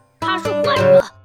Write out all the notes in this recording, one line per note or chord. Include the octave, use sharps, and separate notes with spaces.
E4
D4
C#3
C#3 F#3 C5